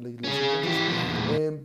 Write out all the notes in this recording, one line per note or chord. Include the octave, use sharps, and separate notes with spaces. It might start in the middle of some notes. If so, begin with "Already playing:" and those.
C#4 G#4
E3 G4
B2 F3
E2 A#2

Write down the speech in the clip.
la iglesia. Entonces, em,